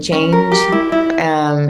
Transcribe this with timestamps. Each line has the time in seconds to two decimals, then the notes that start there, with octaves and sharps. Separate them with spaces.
0.12 C#4
0.32 A#4
0.52 G4
0.72 E4
0.92 E4